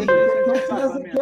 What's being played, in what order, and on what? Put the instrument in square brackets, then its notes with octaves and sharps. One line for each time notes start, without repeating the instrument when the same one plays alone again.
[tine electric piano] C5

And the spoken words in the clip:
hace- qué